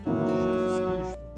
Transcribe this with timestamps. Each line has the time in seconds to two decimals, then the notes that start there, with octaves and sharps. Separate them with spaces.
0.06 D#3 E3 F#3 A#3